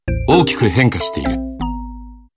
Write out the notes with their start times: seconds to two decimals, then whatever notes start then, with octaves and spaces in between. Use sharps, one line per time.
0.08 A1 D#2 A2 C5 D7
0.31 C4 D4 G4 A#4
0.60 C4 G#5
1.00 A4 E5 B5
1.24 A#1 C4 C5 E5
1.60 G#1 B3 A#5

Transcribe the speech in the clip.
大きく変化している。